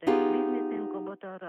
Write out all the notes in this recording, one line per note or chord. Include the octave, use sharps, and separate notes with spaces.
B3 D#4 F4 G4 G#4